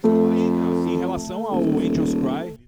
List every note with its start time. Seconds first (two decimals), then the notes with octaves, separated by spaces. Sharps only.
0.04 F2 A3
1.52 D#1